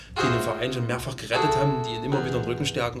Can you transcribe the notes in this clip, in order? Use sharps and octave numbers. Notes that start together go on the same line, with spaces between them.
F4 F#4 G#4 C5 D#5 E5
E4 F#4 G#4 A4
E2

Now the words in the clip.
die den Verein schon mehrfach gerettet haben, die ihn immer wieder in den Rücken stärken